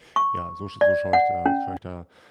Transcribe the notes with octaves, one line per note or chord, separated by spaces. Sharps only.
C#6
D5
F#5
C#4